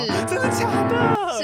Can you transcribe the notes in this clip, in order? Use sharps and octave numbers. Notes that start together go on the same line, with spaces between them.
G2
A2
G2 A#2
A2 C3
A#2 D3